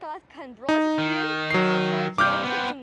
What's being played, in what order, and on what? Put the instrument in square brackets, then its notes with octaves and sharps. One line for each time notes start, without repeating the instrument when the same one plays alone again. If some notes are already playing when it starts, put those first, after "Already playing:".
[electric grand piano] D#4
[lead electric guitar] D#3
[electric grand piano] F#3 C7
[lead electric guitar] G2 C3 [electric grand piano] D6 F6 G6
[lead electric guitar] B3 C4